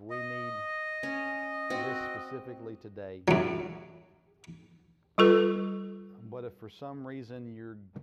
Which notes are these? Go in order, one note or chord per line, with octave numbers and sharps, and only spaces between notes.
D#5
C#4
C4 F#4
F#2 F#3
G3 F4 A4 B4